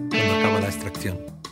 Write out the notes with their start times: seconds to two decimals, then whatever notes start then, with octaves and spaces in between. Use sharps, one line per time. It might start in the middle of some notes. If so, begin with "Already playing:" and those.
Already playing: D4
0.14 A3